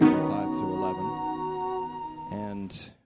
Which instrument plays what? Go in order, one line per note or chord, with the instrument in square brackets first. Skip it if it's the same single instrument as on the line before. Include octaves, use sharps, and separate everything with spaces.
[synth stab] D#3 B3 [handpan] C#4 D#4 [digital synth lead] F#4 [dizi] A#5